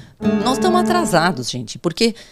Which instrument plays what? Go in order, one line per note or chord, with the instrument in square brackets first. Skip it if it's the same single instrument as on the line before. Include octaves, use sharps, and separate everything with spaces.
[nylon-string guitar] D2 G#3 [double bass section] A3